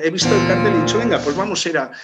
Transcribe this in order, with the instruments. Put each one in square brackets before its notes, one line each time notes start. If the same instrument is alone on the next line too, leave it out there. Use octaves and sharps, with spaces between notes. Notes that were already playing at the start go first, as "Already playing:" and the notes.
[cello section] D2 A#2 [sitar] D3 C4 [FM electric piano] E3 B3 [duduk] F4